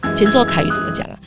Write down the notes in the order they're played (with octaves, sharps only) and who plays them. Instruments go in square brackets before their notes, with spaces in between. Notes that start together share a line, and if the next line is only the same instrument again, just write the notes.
[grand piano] F#2 E3 G#3 E6 G#6
E6 G#6
E6 G#6
D#6 F#6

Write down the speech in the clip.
咸粥台语怎么讲啊？